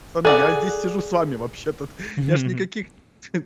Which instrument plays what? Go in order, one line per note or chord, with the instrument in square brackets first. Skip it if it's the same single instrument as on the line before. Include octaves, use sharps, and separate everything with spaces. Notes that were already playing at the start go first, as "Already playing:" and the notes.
[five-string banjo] G#4 D5 F#5 [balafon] A4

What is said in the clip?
Пацаны, я здесь сижу с вами вообще-то. Я ж никаких...